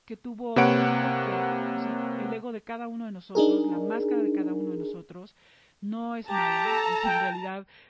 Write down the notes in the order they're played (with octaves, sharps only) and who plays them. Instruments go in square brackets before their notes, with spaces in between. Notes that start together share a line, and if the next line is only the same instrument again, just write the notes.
[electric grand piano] C3 A#3 B4 C#5 F#5 D7
[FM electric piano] D4 D#4 G#4 A#4
[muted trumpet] G4 [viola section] A5 A#5
[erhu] A4
[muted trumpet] G5